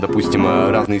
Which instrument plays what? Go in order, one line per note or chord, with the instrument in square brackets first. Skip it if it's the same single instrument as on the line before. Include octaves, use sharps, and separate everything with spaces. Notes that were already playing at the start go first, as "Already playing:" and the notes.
[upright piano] C#3 F3
F2 G#2
G2 A#2
G#2 C3